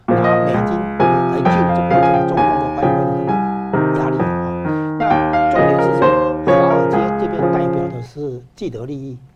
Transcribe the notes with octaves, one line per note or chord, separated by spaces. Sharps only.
A#2 F3
D#5
C#2
C3 F3 G#5
F2 G5
F5
C#3 F3 F5
G#5
G5
D#2 G#5
C#3 F3 G5
C2 G#5
C3 D#3
F2
D#3
F5
D#2 G5
F5
C#3 F3 D#5
A#4
D#2 C5
C#3 F3 C#5
A#4
C#2 G#4
C#3 F3